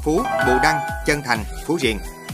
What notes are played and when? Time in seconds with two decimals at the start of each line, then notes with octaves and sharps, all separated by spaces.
0.18 C#6
0.25 G5
0.32 E5
0.39 F#6
0.46 G#5